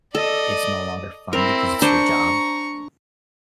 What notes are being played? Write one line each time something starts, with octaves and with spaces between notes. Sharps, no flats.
A4 D5 D#5
C4 E4 A#4
D4 C5 A#5 C#6